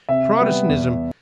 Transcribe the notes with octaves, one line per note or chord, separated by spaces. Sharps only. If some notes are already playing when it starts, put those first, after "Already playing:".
C3 E5
G3 B3
E2